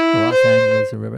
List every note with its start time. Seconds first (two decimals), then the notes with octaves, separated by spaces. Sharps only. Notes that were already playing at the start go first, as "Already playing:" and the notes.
Already playing: E4
0.33 C5